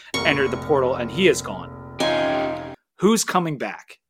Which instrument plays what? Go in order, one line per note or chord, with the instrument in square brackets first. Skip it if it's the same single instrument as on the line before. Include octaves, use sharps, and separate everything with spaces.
[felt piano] F1 A#1 A#4 [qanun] C#6
[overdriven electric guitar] C#4 G4 [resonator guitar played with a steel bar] D#4 F4 [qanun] G#5